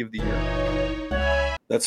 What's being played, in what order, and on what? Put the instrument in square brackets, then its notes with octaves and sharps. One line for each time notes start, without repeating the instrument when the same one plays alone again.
[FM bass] F#1 [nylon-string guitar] A#2 E3 [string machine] D#4 C#5
[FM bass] C#2 [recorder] C#5 [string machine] E5 G#5 B5 [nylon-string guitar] F#5